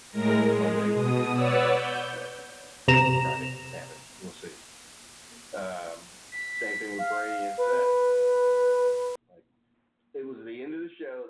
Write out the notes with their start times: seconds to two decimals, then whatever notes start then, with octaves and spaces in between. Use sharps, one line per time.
0.11 A2 G#3 A#4 A#6
0.44 G#3
0.93 B2 D#6
1.33 B4 C#5 D5 F#5 E6
1.73 G6
2.88 C3 A#5 E7
6.32 B6
6.99 F5
7.58 B4